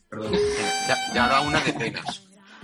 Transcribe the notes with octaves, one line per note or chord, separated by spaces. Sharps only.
E2 F4 G#4
G5 G6
F#5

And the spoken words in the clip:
Perdón. Ya, ya habrá una de penas.